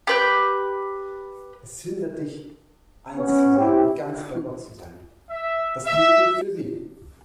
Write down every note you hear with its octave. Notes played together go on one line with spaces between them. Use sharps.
G4 B4 G6
B3 C#4
C4 E4 G4
E5
E5